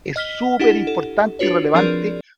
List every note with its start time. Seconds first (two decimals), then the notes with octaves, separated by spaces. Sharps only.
0.16 D#5 F6 B6 G7
0.60 D4 E4 G4 F#5
0.87 A4
1.39 D4 F4 F#4 B4 C#5
1.74 F3 C4 D4 G#4 A#4 D5